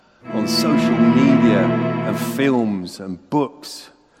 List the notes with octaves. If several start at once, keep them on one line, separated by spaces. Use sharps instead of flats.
B2 E3 A3 A#3 E4 F4